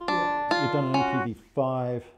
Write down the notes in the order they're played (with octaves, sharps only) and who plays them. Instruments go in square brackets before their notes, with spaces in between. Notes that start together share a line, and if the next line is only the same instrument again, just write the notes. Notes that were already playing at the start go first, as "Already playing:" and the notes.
Already playing: [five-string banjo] F4
D4
F4
[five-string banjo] C#4 [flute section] F#4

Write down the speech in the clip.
yeah, exactly. You've done an NPV 5.